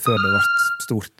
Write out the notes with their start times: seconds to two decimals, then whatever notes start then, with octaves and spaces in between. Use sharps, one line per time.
0.06 D#6
0.17 F6
0.27 F6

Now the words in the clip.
før det ble stort.